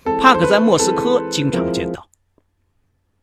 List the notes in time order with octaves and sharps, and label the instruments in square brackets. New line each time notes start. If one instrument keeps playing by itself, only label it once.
[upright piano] E3 G#3 C4 [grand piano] A4
[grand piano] C5
B4
[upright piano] E3 G#3 C4 [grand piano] A4
[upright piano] F3 G#3 C4 E4 [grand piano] A#4